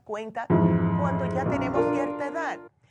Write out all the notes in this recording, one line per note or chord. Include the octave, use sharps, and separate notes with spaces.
F2 G#2 E3
B1 F#2
D4 F4 A#4